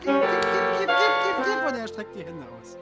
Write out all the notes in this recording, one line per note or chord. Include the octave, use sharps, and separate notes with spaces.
G3 C#4
F#3 A#3 G4 A4 B4 C#5
D4 B4 C#5 F5
C4